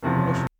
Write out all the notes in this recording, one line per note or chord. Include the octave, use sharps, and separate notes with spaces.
F#1 E2 C3 F3
C#5